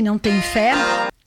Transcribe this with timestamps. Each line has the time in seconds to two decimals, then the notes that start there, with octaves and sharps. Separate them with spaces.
0.23 F4 D#5
0.72 D#3 F3 G3 A#3 C4 F4 A#5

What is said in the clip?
não têm fé,